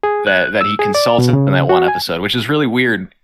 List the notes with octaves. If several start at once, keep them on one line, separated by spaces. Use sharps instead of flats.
G#4
F#6
E6
G#4
D5
B2
C#3
F#4
G#5